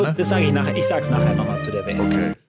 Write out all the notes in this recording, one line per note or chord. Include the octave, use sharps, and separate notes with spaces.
G#2 G3 G#4
C5
D#2 D3 F3 D5
D#5
D#2 D#3 G3 F5